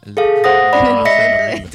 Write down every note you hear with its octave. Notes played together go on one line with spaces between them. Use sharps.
G#4 A4 F5
C5 F#5 D#6 A#6
D5 B5
D#5 E5 A#6 B6 C#7